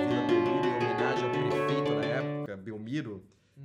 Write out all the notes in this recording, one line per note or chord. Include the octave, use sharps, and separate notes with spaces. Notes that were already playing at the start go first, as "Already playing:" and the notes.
Already playing: F#3 D4
B2
B2 F4
F#3
F#3 F#4
F#3 G#4
B2 A4
A3 A4
D3 B4
A3 C#5
D3 C#5
D3 D5
D3 D5
D3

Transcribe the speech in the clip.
Vila Belmiro, em homenagem ao prefeito na época, Belmiro, Uhum.